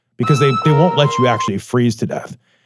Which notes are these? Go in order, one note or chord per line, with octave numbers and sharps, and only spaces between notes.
E6
A#4
C6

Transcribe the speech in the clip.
because they they won't let you actually freeze to death.